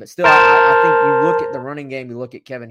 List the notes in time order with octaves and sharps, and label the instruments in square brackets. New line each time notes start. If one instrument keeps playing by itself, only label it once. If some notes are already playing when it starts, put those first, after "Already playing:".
[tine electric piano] A#4 C5 A5